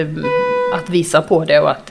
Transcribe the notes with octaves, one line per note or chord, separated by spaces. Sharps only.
B4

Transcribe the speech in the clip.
eh, att visa på det och att...